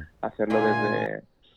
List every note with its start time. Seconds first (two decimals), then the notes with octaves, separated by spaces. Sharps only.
0.50 D2 A#2 F4 G#5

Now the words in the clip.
hacerlo desde,